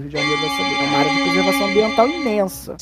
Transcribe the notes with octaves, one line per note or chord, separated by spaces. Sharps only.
C#4 D6 C7